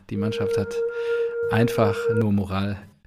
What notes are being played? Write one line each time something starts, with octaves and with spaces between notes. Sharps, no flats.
A#4
A#4
A#4